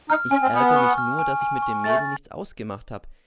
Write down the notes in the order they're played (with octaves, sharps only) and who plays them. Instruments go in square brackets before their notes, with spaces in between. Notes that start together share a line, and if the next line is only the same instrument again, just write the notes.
[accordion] D#4 [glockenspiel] F6
[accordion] C#4 [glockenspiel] G#5
[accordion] C4
[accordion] B3 [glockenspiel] G#5
[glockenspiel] C#6
F6
G#5
G#5
C#6
[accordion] A3 [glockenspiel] A6